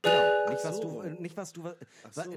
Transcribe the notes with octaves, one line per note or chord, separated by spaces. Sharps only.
G#4 B4 D5 G#5 F#6 F7